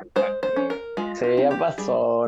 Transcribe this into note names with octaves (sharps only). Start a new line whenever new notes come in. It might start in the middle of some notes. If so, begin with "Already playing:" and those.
G#3 C5
C5
C#4
A#4
G#3 F4
F4
C4 D#4
G4
G3 G#4